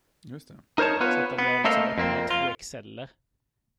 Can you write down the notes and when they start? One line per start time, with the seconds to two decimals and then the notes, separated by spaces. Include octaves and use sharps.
0.78 D#4 A#4 C5 C#5 A5
1.01 B3 F4 B4 C#5
1.39 B3
1.64 A3 A#3 C4 A4 D#5 F5
1.98 F2 A#3 C4
2.30 F4